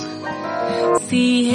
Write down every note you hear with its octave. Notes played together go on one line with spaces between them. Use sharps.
C5 D5 G5 A#5
E4 F5
A#2
D#3 F3 E4 F4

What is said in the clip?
si